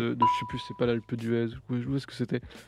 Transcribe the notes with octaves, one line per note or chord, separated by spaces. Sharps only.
B5